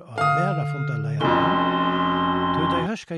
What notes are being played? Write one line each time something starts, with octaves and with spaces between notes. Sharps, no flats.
D3 F5 D#6
F1 F2 C#4 F#4 C6